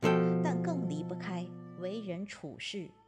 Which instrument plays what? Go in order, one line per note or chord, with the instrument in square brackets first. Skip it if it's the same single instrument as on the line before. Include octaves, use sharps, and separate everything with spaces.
[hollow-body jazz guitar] B2 F3 A4 G5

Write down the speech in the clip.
但更离不开为人处事、